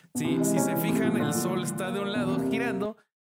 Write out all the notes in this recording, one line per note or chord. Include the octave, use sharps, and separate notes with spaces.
B2
C3 E3
G#3
C#4
E3
C3 A3
B2 F3
A#2 D3
F3
F3
F3
A#3
D4
E2 B2
C3 A#3
A#3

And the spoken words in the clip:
Si, si se fijan, el sol está de un lado girando,